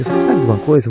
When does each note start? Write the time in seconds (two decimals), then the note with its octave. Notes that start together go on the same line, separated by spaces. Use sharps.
0.06 F3
0.09 C#4
0.13 G4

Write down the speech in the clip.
Eu falei, sabe de uma coisa?